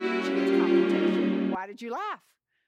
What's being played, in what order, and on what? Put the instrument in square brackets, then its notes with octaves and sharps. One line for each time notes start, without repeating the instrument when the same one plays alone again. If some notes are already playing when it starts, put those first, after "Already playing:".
Already playing: [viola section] G3 A#3 C#4 E4 F#4
F4 G4
D#4 F4